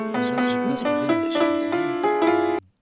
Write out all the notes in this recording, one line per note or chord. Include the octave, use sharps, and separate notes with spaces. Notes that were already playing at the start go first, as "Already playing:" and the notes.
Already playing: G#3 A3
B3
B3
D4
E4
D4
E4
F4
G#4
E4
F4